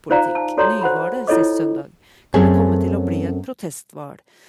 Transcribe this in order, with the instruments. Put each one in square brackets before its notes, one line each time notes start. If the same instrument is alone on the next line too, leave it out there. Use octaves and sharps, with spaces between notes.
[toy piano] D#4 F4 C5 D5 F5 A#5
A5
F#4 A4 C#5 D5 A#5 C6
C5 F#5 B5
E4 F4 A4 C#5 D#5 D6
[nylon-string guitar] F#2 A3 C4 C#4 G#4 A4